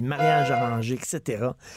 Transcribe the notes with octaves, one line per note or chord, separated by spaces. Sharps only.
B4 F5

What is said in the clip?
mariages arrangés, etc.